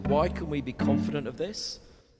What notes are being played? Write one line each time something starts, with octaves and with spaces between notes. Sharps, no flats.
D2 D3 G3 B3
G2 F#3 A3 D4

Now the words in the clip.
Why can we be confident of this?